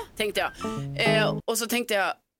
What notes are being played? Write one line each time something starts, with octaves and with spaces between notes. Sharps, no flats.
G6
A3 D6 E6
C#3
D#3 G#3 C4 G#4 A4